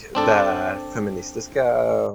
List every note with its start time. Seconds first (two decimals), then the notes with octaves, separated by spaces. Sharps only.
0.15 C4 D4 A4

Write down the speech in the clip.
där feministiska